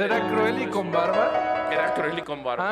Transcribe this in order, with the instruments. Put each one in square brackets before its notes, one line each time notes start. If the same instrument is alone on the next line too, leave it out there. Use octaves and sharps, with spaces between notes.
[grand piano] G#2 F#3 A4 C#5
B4 D#5
D#5
C#5 E5
D#5 F#5
C#5 E5
B4 D#5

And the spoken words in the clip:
en ¿Será el cruel y con su- barba? Era cruel y con barba.